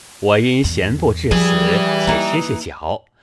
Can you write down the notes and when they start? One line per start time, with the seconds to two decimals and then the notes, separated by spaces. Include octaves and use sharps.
0.64 E2
1.31 F3 G3 G#4 B4 E5
2.07 E3 A#3 D#4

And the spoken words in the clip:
我因闲步至此，且歇歇脚，